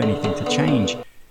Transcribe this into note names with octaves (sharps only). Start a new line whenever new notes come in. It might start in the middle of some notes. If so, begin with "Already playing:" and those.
D3
D3
B3
A#2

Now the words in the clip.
anything to change,